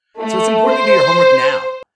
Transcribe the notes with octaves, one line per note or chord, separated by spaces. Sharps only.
A3
C5